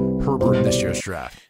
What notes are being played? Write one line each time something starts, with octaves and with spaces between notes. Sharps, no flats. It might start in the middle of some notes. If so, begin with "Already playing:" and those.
Already playing: C2 C3 G3 B4
C2 B2 G3 C5
D5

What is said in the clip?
Herbert in this year's draft.